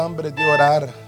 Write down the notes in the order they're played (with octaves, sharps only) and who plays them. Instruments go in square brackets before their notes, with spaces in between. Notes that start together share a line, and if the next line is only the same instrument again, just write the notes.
[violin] A5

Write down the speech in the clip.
hambre de orar,